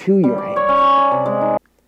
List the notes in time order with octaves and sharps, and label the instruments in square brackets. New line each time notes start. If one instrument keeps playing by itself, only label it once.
[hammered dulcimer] G3
D5
C#5
C#4
B5
D5
C3
G#3
D#4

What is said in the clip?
to your hands.